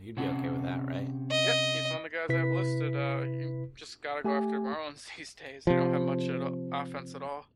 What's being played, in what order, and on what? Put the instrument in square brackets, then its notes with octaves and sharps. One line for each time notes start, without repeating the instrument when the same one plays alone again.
[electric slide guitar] C3 C#4 F#5
[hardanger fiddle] D#5
[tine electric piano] C3 E4 B4 B6
A3 G4 G#5
[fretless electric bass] C3 F3